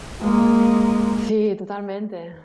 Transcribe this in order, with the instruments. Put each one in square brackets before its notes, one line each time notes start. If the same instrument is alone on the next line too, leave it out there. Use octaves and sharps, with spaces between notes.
[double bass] G#3 A#3